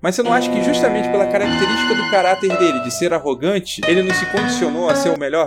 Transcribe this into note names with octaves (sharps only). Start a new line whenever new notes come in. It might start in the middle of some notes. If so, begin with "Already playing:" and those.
B2 F3 B3
E2 C6 F#6 A6 F#7
E5
D#5
F#4
B3
C#4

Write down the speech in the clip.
Mas você não acha que justamente pela característica do caráter dele, de ser arrogante, ele não se condicionou a ser o melhor?